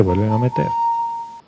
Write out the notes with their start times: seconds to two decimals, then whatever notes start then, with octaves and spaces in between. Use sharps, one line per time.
0.07 A#5
0.29 A5
0.52 A#5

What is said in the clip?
vuelven a meter.